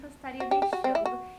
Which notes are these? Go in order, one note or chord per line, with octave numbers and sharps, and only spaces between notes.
F#4
G4
G4
F#4
C4
E4
F#4